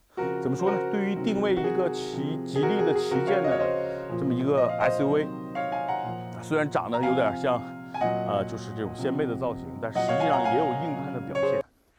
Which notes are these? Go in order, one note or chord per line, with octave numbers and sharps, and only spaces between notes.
C#3 F3 F#4 A#4
C5
F#4 A#4
C3 D#3 F#3
F#4
G#4
C3 F3
G#4
F#4 A#4
G#4
G#4
C#3 F3 F#4 A#4
C#5 F5
D#5
C#5
C5 D#5
A#2 F3
D#5
F5
C5 D#5
C3 D#3 F#3
C#5 F5
F5 G#5
F#5 A#5
A#2 F3
A#5
C3 F3 F5 G#5
G#5
A#2 F#3 D#5 F#5
C3 F3
A#2 F#3 D#5 F#5
C#5 F5
F5 G#5
F#5 A#5
F5 G#5
C#3 F#3
C#5
G#4 C5